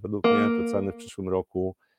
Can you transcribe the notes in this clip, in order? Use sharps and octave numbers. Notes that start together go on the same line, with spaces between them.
A#3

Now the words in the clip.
Według mnie te ceny w przyszłym roku